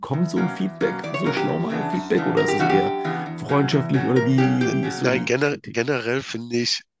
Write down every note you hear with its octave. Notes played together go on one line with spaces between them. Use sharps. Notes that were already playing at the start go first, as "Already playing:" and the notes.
E2
B2 F#3 A#3 C#4
E2
B2 F#3 A#3 C#4
E2 D5
C#5
B2 F#3 A#3 C#4 A#4
G4
F#2
C#3 E3 B3 D4
F#2
C#3 E3 B3 D4
F#2 A#4
G4
C#3 E3 B3 D4 F#4
G4
F#2
C#3 E3 B3 D4
E2
C#3 F#3 C#4
E2
C#3 F#3 C#4
E2 A#4
C#3 F#3 C#4 G4
E2 G4
C#3 F#3 C#4
A#2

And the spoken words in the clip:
Kommt so ein Feedback, so Schlaumeier-Feedback oder ist es eher freundschaftlich oder wie, wie ist so Nein, gener generell finde ich,